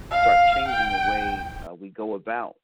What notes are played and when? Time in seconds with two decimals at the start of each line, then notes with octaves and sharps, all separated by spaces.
0.11 F5
0.68 G5